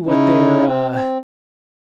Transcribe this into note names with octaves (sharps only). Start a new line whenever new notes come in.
C#3 C#4 D#4 E4
C4
C4